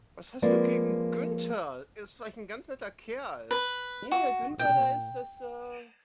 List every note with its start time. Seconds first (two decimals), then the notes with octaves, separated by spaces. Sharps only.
0.42 F3 G#3 A#3 C4 B4 D5
3.51 B4
4.11 F#4
4.59 G5